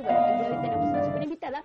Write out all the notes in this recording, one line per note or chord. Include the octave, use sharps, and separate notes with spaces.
F#5
B3 D#5 F5
G#3
E3
G2
D3 D5 E5